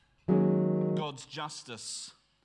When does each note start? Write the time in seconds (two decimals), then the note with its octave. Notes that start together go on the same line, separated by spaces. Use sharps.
0.28 D#3 F#3 G#3 A#3 C#4